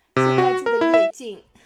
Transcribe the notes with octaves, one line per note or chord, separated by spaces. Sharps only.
C3
F#4
A#4
E4
E5